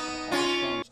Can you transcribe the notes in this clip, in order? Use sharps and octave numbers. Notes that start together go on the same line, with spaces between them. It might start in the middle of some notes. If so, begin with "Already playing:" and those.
Already playing: B3 D#4
C#4 F4